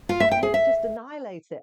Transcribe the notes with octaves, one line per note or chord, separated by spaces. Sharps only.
F4
E5
G5
G#4
E5